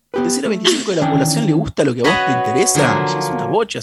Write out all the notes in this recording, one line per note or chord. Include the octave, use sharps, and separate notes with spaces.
B3 G4 B4
A3
D#3 E3 C#4 D4 D5 G5
F#4 B4 C#5 D#5 F#5
D3 F3 F#3 A#3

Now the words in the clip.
el 0,25 de la población le gusta lo que a vos te interesa, ya es una bocha.